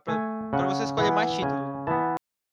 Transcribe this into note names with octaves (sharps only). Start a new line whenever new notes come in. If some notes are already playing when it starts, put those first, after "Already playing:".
A3 G#5
C#3 F#5
E3 B3 F#5
C#3 G#5
E3 B3 A5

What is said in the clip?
para você escolher mais títulos. Né?